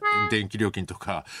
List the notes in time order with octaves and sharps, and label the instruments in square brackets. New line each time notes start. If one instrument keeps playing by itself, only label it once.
[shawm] G#4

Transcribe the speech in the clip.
電気料金とか